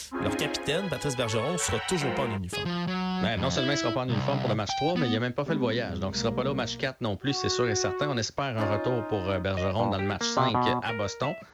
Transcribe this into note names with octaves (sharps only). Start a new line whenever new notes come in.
C4 C#4 D#4 F4 G#4 G#5
B4 G#5
A4 C#5 C#6
F#5 G5 A#5 B5 E6
F#3 G#3 F4 A#4 C5
G#4
F3
F#3
F2
E4
C2
G5
B3
C3 G3 G#3 B3
G#2
B1 A#3
F#4
C#4 D#4 F4
D#5
G2
G4
A#3
C3
B2
A#4
E5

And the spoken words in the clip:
leur capitaine, Patrice Bergeron, sera toujours pas en uniforme. Ben, non seulement il sera pas en uniforme pour le match 3, mais il a même pas fait le voyage. Donc, il sera pas là au match 4 non plus, c'est sûr et certain. On espère un retour pour euh, Bergeron dans le match 5 à Boston.